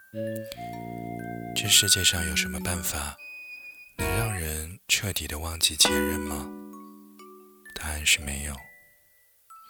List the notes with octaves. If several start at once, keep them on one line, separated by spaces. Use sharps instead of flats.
A2 C#5
A#1 F5
F#6
F#3
D#7
G1 E4 F#4 A#4 D#7
G#3 D4 F#4 B4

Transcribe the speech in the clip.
这世界上有什么办法能让人彻底的忘记前任吗？答案是没有。